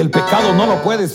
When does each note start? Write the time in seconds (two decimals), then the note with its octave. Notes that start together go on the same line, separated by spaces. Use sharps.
0.13 F#3 F#5
0.27 E5
0.38 E2 D5 F#5
0.62 D3